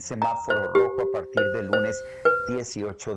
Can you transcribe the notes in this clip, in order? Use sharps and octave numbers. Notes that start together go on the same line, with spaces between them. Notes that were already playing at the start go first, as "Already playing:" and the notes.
A#5
C5
G4
C5
C5
B4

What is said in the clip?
semáforo rojo a partir del lunes 18